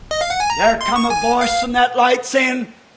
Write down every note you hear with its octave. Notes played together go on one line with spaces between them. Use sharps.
D#5
F5
F#5
G#5
A#5
C6
C#6
G#5
F5